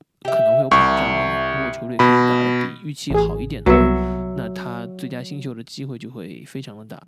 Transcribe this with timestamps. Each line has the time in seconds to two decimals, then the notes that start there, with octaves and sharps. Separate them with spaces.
0.25 G4 E5
0.71 C2 C3 E4 C#6
1.99 B2 B5
3.10 A1 G#4
3.66 C2 F#3 B3 E5 C#7